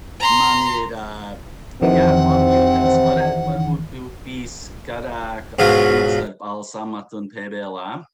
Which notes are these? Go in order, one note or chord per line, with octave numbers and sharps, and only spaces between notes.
A#5 C6
F2 C3 D#3 E3 C4 F#5
G#2 B2 F#3 F4